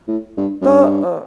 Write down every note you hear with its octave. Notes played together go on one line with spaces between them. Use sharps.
A2
G2
F#2
G2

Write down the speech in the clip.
და